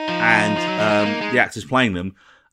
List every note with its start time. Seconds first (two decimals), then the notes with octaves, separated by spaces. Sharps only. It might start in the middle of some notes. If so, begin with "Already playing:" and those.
Already playing: D#4
0.09 F3
0.57 F3
0.68 F#3
0.79 F3
0.89 G#3 D#4
0.99 G#3
1.06 A#3
1.21 G#3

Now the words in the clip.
and um, the actors playing them.